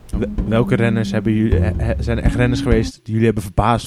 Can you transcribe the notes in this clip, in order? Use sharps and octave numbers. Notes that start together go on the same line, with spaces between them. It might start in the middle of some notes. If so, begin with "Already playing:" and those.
G#3
G3
F2
C#2
C#4
C4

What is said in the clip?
Wel- Welke renners hebben jullie, he- zijn er echt renners geweest die jullie hebben verbaasd